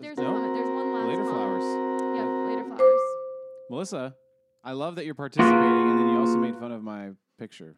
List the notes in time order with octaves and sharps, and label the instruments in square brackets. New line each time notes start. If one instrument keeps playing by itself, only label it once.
[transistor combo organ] C4 F#4 A#4
[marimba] C5 D6
[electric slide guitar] A#3 F4 F#4 G#4 B4